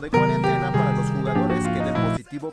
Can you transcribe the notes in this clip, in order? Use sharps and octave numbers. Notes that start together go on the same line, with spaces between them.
C3 D#3 F#3 B3 A#4
G4
C3 D#3 G3 G#4
G#4
G#2 F3 A#3 D4 G4
F#4
F4
D#4
A#2 F3 A3 E4